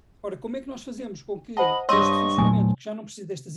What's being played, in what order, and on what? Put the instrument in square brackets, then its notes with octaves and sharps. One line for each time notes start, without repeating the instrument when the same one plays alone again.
[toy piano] C5 F#5 A5 [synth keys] D#5 [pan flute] B5
[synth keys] G2 D#5 [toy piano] C#5 C6 E6 [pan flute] C#6
[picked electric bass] A#2 F#3 A3 [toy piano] G#5